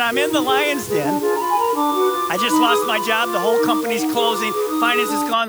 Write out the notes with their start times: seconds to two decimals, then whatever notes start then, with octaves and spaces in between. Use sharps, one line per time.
0.09 F#4 A#4
0.28 D#4
0.46 G#4 B4
0.64 F4
0.83 G#4 B4
1.02 D4
1.20 F4 G#4 B4
1.34 A#5
1.38 F4 B5
1.48 G#5
1.57 A#4 A#5
1.66 B5
1.74 D4 D6
1.94 F#4 B4
2.11 F4
2.30 B4
2.36 D6
2.49 D#4 B5
2.67 G#4 B4 D#6
2.80 D6
2.86 F4
2.94 B5
3.04 B4 D6
3.22 F4
3.41 A#4
3.59 D#4 D6
3.67 B5
3.71 D6
3.77 A#4
3.84 F5
3.96 D#4 F#5
4.15 G#4 B4 F5
4.24 A#5
4.32 F4 D6
4.52 G#4 B4
4.69 D#4 D#6
4.89 G#4 B4
5.07 D4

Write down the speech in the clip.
I'm in the lion's den, I just lost my job. The whole company's closing. Finance is gone.